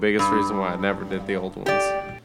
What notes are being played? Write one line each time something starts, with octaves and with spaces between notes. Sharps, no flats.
G2
G4 D5